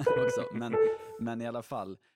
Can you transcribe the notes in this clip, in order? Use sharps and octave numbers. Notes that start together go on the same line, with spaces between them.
B4
A4